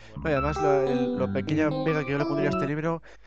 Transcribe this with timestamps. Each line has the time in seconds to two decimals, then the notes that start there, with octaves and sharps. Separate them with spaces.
0.16 C#2
0.37 E6
0.56 G4
0.87 B3
1.17 G2
1.47 D#3
1.71 C4
1.88 D6
2.20 E4
2.38 F#3
2.53 E6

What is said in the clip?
No, y además, lo, el- lo pequeña pega que yo le pondría a este libro,